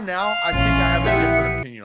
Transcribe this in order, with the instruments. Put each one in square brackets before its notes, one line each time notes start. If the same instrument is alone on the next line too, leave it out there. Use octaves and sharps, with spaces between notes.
[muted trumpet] F5
[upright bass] A#1 [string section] E3 C#4 [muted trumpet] F4
[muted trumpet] B3 [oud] E4 G4 E5 [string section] C#7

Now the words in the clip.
now I think I have a different opinion